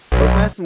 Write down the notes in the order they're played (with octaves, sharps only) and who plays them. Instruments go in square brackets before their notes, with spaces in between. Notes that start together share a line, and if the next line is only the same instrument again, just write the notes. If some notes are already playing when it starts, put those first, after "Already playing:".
[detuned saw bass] B1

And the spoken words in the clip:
Because I was messing